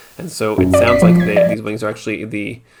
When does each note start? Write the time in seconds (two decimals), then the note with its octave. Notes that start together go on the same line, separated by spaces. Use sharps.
0.58 F#2
0.74 D5
0.87 B6
1.02 F3
1.20 G#6
1.37 D5